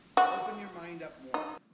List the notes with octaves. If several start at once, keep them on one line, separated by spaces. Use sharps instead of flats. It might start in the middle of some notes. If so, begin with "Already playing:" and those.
F#4
D#4